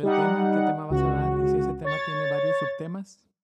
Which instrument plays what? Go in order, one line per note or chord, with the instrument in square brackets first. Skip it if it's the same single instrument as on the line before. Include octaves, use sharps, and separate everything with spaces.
[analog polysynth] G3 D#4 F#5
C#2 F#4
C#5 A6